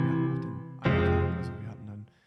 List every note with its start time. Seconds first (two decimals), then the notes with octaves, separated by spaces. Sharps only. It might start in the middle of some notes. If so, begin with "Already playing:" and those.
Already playing: C3 E3
0.85 F2 C3 F3 G#3 C4